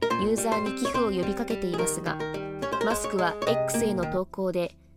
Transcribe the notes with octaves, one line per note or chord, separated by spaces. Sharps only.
A#4
A#2 C5
G3
C5
C4
C#5
C4 C5
G3
G3
G#4
D#3 A#4
D#3
A#4
G3
C#4 C#5
C5
A#4
G#3 C5
C#5
G#3
C#5
C3 D#5
A#3
D#3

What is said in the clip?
ユーザーに寄付を呼びかけていますが、マスクは X への投稿で